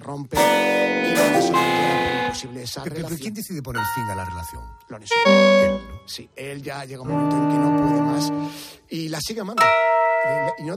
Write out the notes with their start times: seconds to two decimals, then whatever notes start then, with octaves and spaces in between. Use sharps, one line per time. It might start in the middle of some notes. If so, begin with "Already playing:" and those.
0.37 F#1 B3 D5 A#5
1.17 D2 D5
1.34 F2 E4 G4 F5 G5
1.54 B3 C5 G#5 C6
3.75 A#5 F6 F#6
5.11 A#4
5.25 G3 B3 C#4 C#5
7.06 D#3 D4
9.58 A#4 E5 E6